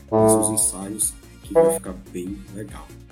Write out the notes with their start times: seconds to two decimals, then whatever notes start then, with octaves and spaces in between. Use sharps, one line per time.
0.12 A2
1.55 E3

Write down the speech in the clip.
né, seus ensaios, que vai ficar bem legal.